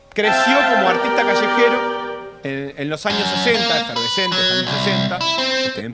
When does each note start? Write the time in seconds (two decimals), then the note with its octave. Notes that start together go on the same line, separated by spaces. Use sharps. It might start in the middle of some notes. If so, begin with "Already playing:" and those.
0.25 C4 C5 E5 F5 G5 A5
0.85 B3 G4 A#4 D5 G5
3.10 F#2
3.54 A#3
3.96 B4
4.32 F#3
4.67 C2
5.21 E4
5.38 C4